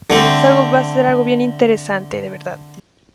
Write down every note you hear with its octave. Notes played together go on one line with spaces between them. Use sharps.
D3 A3 C4